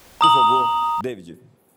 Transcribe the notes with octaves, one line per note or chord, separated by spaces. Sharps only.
A#5 D#6 F#7